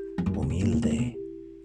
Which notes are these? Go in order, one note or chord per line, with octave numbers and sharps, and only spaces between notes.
F2
F#2
G2
C3
B2
A#2
A#2
A2
A#2
B2